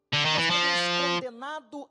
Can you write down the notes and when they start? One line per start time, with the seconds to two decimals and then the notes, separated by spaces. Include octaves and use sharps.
0.13 D3
0.25 D#3
0.38 E3
0.50 F3